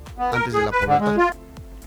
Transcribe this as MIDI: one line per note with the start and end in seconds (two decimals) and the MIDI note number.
0.18 0.31 59
0.33 0.45 70
0.53 0.65 68
0.72 0.84 71
0.86 0.97 50
1.00 1.16 56
1.17 1.29 65